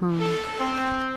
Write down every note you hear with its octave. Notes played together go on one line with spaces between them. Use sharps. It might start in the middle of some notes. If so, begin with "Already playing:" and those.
A4
C4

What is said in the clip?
嗯、